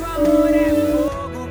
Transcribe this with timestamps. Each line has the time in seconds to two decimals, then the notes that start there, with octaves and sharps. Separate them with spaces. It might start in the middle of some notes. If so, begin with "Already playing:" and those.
0.16 D4 D#4 D5